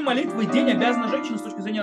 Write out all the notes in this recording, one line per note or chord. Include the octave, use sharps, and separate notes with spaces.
F3 D#4
D4 E4 G4
B3 C#4 D#4 E5
D#5 F5 A5 D6
D4 D#4 F4 B5